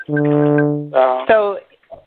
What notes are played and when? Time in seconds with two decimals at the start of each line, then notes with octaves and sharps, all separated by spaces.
0.09 D3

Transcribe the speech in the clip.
So, So